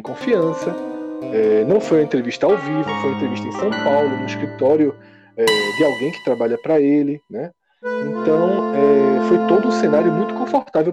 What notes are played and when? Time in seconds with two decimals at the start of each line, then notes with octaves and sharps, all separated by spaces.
0.06 D4
0.21 C4
0.42 D4
0.62 D#4
0.78 B3
1.22 C3
1.43 G4
1.84 A#3
2.49 C#4 G4
2.86 G#2 A#5 C#6
3.55 C4 G4
3.70 A2 G3 D4 F#6 B6
5.47 B5
7.84 A3 B4
8.14 C3 F4